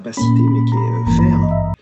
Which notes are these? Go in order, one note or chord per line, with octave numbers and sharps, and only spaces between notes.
A#2 A#3 C#4 B5
B5
A#5
B5
G#1 G2 E3 A#3 A#5
B5
A#5
D#5
E5